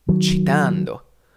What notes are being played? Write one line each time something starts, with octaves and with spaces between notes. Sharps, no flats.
D#3 F#3